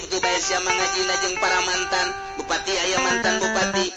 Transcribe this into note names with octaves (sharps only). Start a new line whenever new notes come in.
A#4
G4
A4
G4
G4
A4
G4
C4
A#3
A3
A3
G3
G3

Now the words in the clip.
betul bay ngajina jeung para mantan Bupati ayam mantan Bupati